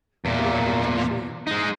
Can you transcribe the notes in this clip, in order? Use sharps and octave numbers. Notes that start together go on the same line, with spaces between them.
E2 A#2
G#3 D#4